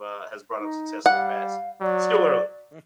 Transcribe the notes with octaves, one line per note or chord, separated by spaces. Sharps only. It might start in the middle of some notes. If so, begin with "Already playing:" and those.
D#4
G3 F5 F#5
F#3 D5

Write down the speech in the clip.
uh, has brought up success in the past. Still early.